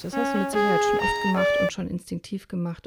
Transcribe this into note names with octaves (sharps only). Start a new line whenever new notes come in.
C#4
G#4
A#5
D5